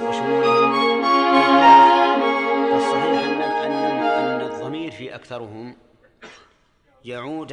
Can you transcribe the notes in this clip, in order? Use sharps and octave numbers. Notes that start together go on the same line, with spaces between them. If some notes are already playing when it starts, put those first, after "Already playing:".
Already playing: A#3 C#4 G#4
D#6
C#6
C#4 F4 G#4 C#6
C#6
A#5
G#5
A#3 C#4 G#4 C#6
C#6
G#5
A#3 D#4 G#4 G#5
G#5
F5